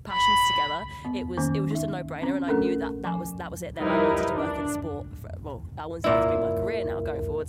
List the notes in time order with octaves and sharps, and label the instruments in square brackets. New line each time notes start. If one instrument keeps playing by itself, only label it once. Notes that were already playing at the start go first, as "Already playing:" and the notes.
[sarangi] B5
[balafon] B3
D#3 A#3 C#4
D#4 E5
C4 C#4
A3 C#4 D4 A4 A#4
F3 G#5
[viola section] F3 G3 D#4 E4 A#4 B4
D4
[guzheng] A#2 E4